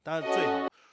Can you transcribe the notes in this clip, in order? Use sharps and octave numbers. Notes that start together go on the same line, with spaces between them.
C#4 F#4 A4 D#5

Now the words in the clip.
当然最好。